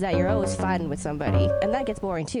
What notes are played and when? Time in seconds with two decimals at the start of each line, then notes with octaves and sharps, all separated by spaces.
0.13 F#2 C#5
0.29 F#2
0.43 G2
0.59 F#2
1.27 G2
1.34 F#2 D5
1.50 C#5